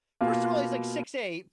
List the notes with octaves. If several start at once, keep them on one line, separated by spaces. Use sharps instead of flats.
B2 A#3 F4